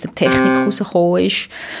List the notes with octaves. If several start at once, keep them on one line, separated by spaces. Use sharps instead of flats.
C3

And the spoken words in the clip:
der Technik rausgekommen ist,